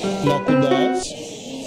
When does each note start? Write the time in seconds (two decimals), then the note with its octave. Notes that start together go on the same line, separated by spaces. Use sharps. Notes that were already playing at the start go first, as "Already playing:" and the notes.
0.03 G3
0.27 B4
0.48 C4
0.71 F#4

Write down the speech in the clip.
на кудась,